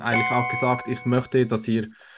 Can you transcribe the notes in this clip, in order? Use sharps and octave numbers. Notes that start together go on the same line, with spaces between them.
B4 F#5 C6